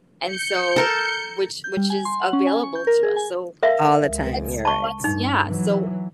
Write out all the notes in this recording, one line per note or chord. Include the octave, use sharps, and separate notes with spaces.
G6 C#7
A4 A#4 A5
G6
G3
G#5
C6
F#5
C#4
G#5
C#6
G6
A#4
G#4
G#5
A#4 E5 F5
C#2 G#3
A5 C#6
G2 D#4
E3 F#3